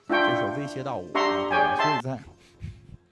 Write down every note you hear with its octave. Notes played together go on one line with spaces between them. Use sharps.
D4 E4 F4 G5 C#6
D4 G4 E5 A#5 C6 C#6
G#4 C#5 D5 G5 G#5
E5 A5 C6